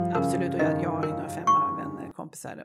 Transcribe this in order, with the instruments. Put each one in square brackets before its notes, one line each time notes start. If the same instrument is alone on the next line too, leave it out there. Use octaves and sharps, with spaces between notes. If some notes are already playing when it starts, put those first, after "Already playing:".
Already playing: [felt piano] F3 G3
[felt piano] C#3 [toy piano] A#4
[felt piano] D#3 [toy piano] D#5
[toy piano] A#4
C#6